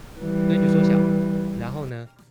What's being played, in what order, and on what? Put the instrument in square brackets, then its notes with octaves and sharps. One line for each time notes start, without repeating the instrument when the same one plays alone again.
[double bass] E3 G3